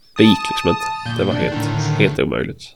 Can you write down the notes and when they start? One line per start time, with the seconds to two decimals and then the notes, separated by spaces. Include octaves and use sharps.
0.16 A5 D#6
1.06 A#2 G6
1.31 D4
1.52 A2 D3 D#3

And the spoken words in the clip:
det gick liksom inte. Det var helt, helt omöjligt.